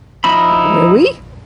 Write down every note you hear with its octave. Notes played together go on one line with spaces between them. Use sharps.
F3 D#4 E4 B5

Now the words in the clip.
really?